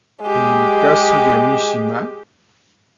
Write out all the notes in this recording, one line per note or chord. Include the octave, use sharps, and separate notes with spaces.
G#3 G4